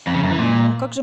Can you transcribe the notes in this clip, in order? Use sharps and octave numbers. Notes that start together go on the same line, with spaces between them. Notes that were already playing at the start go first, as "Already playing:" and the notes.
F2
C#3
F#2
E3
A#2